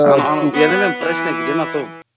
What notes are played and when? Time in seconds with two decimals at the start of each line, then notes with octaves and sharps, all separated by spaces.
0.16 F#3
0.54 B3
1.01 E3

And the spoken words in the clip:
Áno, áno, ja neviem presne, kde ma to